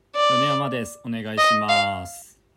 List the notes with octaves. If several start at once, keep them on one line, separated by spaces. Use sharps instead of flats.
D5
D#5
F5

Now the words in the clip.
米山です。お願いします。